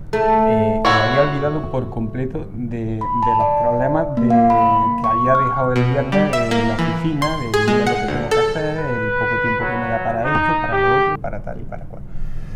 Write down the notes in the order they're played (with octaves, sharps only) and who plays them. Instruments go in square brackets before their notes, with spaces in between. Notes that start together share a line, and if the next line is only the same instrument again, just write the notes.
[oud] A3
[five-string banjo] E4 F#4 C#5
[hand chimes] B5
A5
D5
A#3
F5
B5
A#3
C#6
F6
[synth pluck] B2
G3
E5
A#3
E3
C6
G#4
G#3
F#5
D2
A4
[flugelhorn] B4
F#3
D#4
G4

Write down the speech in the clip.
eh, me había olvidado por completo de, de los problemas de, que había dejado el viernes de la oficina, del lunes lo que tengo que hacer, el poco tiempo que me da para esto, para lo otro, para tal y para cual.